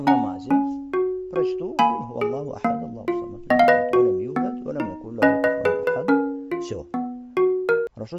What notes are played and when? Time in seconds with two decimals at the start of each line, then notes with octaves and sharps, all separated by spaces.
0.07 C#4 F#5 A#5
0.50 C#4
0.93 F#4
1.36 F#4
1.79 A#3 G#5 B5
2.21 G#4
2.64 A#3
3.08 F4
3.50 B3 D#5
3.59 F5
3.68 B4 D#5
3.93 F#4
4.36 B3
4.80 D#4
5.22 C#4 B4 D#5
5.44 B4 D#5
5.65 G#4 B4
5.87 B4
6.08 C#4 A#4
6.51 F4
6.94 B3
7.37 F#4
7.69 A#4